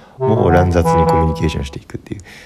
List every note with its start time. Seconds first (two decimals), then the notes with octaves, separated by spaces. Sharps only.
0.20 C3
0.34 B2
0.48 D3
0.84 E3
1.05 E3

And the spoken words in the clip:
もう乱雑にコミュニケーションしていくっていう。